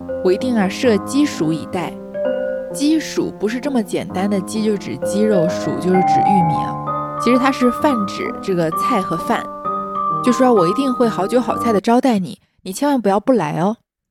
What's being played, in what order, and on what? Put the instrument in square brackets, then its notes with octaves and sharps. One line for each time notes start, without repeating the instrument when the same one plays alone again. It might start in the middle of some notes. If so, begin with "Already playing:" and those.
Already playing: [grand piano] F2
[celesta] C5
[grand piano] G#2
G#2
C4
G3
[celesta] D5
[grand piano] B3 [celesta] C5
[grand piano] F3
F3
B3
G#2
F3
[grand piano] G#2 [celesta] C5
[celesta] D#5
[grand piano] G#2
[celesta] F5
[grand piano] D3 [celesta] G5
[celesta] G#5
[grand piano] D2
[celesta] C6
[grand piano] D4 [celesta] D#6
[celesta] D6
[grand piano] D4
[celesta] D#6
[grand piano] G#2 [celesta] D6
[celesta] D#6
[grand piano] B3
[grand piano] G3 [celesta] D6
[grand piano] D4
[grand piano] G3 [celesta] D#6
[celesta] D6
[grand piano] D#3
[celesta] C6
[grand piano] G3 [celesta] D#6
[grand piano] D#3
[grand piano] G2 [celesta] D6